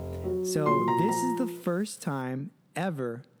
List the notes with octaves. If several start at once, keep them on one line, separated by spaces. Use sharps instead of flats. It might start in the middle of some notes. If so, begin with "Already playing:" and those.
Already playing: F1
F#3
A#2 C6
A#5
F3 A#5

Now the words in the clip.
So, this is the first time ever